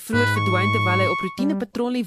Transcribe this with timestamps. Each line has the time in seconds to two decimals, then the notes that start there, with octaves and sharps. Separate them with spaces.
0.14 G#2 B4
0.36 C#6
1.39 G3